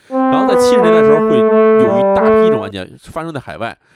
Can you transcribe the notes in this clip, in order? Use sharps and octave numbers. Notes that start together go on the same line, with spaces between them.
C4
B3
A3
A3
A3
G3
A3